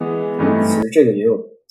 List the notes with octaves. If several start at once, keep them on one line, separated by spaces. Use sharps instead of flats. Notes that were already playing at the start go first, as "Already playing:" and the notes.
Already playing: E3 G#3 B3
G2 E3 A3 C4 D#4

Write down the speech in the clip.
对，其实这个也有。